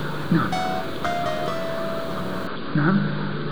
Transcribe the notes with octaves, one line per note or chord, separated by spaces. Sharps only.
F2 C3
E5 F#5
F2 C3
D#5 F5
D#5 F5
E2 B2 F#3 D5 E5
E2 B2 F#3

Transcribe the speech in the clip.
نعم. نعم.